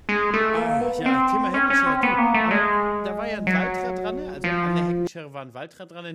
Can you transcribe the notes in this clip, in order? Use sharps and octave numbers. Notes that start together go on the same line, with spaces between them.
G#3
A3
A#3
B3
C4
C#4
C#4
C4
B3
A#3
A3
G#3
F#3
F3